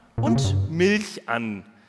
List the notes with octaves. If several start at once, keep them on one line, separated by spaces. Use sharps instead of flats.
A#2
A#3
C#3
G2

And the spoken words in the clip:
und Milch an.